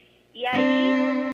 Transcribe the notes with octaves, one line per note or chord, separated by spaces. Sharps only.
C4 D4